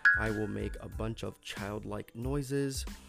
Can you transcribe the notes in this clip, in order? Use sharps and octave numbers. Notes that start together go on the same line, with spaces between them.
F6 F#6 G#6 A#6